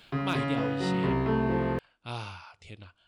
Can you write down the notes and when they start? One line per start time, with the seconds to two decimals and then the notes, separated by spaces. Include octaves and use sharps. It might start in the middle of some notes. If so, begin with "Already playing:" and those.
0.12 C#3
0.35 C#3
0.58 B3
0.80 F#3
1.03 C2
1.26 A3
1.49 F3